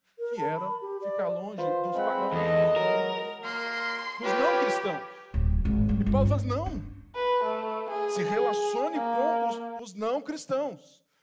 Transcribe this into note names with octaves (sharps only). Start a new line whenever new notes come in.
A#4
A5
B5
G4
D5
F4 B4 C5
G#3 C4 F#5 B5
E2 A4 D#5
F#3 A#4
A#3 C6
F4 G4 B4 C#5
D1
G#1
G3
G1
D4
D4
B4
A3
G#4
G#4
A#3